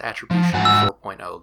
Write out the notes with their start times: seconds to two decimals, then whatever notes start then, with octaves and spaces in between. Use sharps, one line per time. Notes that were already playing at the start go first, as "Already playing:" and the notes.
0.31 F3
0.53 G#2 F#4 G#5
0.65 E6